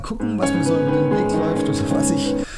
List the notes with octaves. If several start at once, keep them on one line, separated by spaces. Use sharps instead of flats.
G#2
C#4 C#5
G#2
B3 B4
D#3 B3 B4
G#3 G#4
G#2
D#3 D#4
D#3 C#4
G#2 C#4
D#3 B3